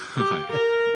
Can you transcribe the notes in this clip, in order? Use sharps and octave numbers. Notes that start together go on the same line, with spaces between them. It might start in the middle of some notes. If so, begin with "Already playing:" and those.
G4
A#4